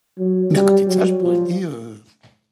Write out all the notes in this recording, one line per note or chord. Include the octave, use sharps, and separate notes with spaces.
F#3
G3
F#3
F3